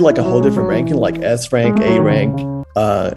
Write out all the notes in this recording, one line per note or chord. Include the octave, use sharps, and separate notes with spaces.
E4
F#3
G#3
F#3
E3
G#3
A3
F#3
D#3
C#3
C#3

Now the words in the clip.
like a whole different ranking, like S rank, A rank, uh,